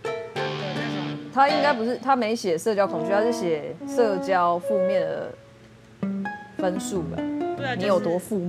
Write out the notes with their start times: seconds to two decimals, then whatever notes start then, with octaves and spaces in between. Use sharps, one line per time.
0.05 A4 A#4 E5
0.36 D2 G4 A4 C5
0.76 A#3 D4
1.49 F3 A3 D#5 F5 G5 C#6
2.86 A#3 E4
3.81 C#4
4.63 C#5
6.03 G3
6.25 G#5
6.59 D#4
6.76 B3
6.95 E2
7.18 D4
7.41 F4
7.58 B1
7.83 G#3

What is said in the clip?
的那种。他应该不是，他没写社交恐惧，他是写社交负面的分数吧？对啊，你有多负面？